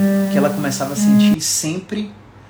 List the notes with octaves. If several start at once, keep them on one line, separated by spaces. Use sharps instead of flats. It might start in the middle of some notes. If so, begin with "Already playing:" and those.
Already playing: G3
G#3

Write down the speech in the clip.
que ela começava a sentir sempre